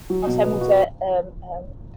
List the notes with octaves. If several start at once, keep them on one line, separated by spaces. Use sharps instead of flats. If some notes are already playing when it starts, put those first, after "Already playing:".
F#3
B2
B3
F#4